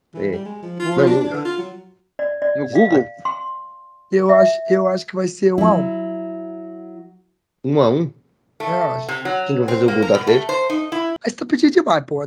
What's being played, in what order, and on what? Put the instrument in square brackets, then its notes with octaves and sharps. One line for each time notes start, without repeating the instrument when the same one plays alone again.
[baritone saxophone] E3
G3
G#3
F3
F4
F4
D4
D4
D3
F4
F#3
[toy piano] D5
D5
F5
C6
E5
[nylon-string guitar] F#3 E4
[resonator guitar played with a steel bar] A3
C3
F#3
C4
A#3
A#4
B2
A3
C5
D#4
E4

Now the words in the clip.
É. Foi. Não, não. Eu, No Google? eu acho, eu acho que vai ser um a um. Um a um. Eu acho. Quem que vai fazer o gol do Atlético? Mas tá pedindo demais, pô.